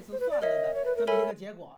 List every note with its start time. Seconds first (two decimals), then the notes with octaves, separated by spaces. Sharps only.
0.13 C5
0.20 B4
0.31 D5
0.42 A#4 C#5 D#5 E5
0.75 C#5
0.85 B4
0.97 A#4
1.07 A4 A#4 C#5 E5 G#5 B5